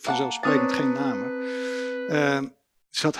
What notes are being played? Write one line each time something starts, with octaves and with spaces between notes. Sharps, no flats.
A#3 F#5 A5
C4 D4 A#4 B4 C#5 D#6 A6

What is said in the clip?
vanzelfsprekend geen namen. Uh, zat